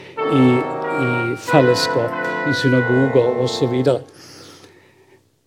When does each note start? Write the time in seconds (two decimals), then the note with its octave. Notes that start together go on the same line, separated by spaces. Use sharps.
0.17 C3 D#3 F#3 A#3 A4
0.83 A#4
1.48 D3 F3 A3 C4 B4
2.13 B4
2.79 A#2 F3 A3 C4